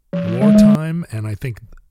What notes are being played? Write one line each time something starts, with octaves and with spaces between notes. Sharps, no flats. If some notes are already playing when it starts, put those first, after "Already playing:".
F3
F3
G#3
G#3